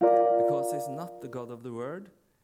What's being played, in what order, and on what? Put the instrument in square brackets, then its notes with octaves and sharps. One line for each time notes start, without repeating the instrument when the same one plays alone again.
[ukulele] F4 A#4 D5